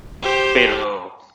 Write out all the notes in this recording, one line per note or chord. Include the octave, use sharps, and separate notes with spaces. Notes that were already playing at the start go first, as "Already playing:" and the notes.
G4 C5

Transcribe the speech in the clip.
pero